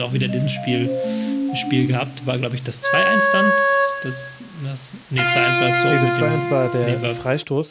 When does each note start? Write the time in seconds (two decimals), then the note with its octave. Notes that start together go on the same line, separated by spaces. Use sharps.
0.09 G3
0.29 D#5
0.56 F5
0.70 C#4
0.85 C5
1.04 A3
1.26 C#4
1.49 F#5
1.63 D4
2.84 C#5
5.19 F4 F5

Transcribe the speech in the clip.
auch wieder in diesem Spiel, Spiel gehabt. War, glaube ich, das 2-1 dann. Das, das, nee, 2-1 war es so. Nee, das 2-1 war der nee, war, Freistoß